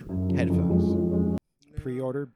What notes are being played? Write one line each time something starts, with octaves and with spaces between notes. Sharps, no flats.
F#2
C#3 F3
F2
F3 G#3 C#4
F2
F3 G#3 C#4